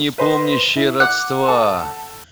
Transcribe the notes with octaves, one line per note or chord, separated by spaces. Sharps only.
B4 C5 D#5
E4
F#5 D6
A4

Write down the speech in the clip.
не помнящие родства.